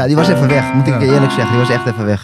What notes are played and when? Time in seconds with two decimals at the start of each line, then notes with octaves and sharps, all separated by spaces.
0.17 B2 F#3 B3 D4 G4 A#4
0.49 C3 C7 D7
1.08 G3 G#3 C#4 F4 F#4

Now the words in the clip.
Ja, die was even weg, moet ik Ja. je eerlijk zeggen. Die was echt even weg.